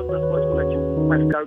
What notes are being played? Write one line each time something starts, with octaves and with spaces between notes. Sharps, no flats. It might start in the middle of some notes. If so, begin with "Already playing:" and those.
Already playing: D#2 F#4 B4
D#3 C#5
B4
G#4 C#5
D#2 C#4 F#4
C#4
D#3 D#4